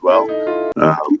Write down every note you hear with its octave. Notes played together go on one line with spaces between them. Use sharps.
E4 A4
D#4
E4 F4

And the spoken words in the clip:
well. Um,